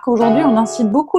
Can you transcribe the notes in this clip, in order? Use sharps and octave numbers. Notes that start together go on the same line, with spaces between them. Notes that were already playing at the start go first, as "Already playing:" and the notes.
D3 F#4 G#4 E5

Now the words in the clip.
qu'aujourd'hui, on incite beaucoup